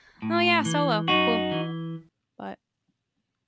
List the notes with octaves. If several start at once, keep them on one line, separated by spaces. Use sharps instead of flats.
A2
E3
F#2 D#4 F#4
E3